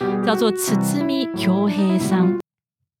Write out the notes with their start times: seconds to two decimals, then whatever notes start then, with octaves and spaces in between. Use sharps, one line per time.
0.01 B2 G3 G4
0.11 G#4
0.23 G4
0.33 F#4
0.67 C3 E3 G3
1.01 E4
1.34 A2 F#3
1.68 D4
1.78 D#4
1.89 E4
2.00 B2 G3 E4
2.11 F#4
2.23 F4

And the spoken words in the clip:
叫做慈之米 Q 黑桑。